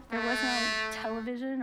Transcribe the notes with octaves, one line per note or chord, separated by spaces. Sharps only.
A3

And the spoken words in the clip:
There was no television